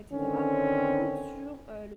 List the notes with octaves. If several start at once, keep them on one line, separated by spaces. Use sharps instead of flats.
D3 D#3 C4 C#4